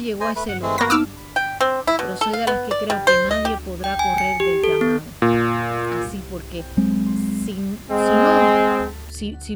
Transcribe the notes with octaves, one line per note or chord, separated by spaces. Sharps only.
C5 D#5 G#5
A3 B4
F#5
G#3 A3 C4
A#3 F#4 B4 A#6
B3 D#4 D6 E6 F6
G5
C4
E4
B2
A4
F5
B3
D5
G3
C5
D#5
G4
G5
G#5
C#7
G4
A4
B3
A#2
F#3 G#3 C4
G#3 C4